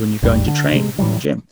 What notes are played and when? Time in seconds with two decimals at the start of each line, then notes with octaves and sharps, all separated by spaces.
0.22 G#1 D#2 G#2 G3
0.48 D3
0.72 C3 G#3
0.98 A2 E3 F#3 G3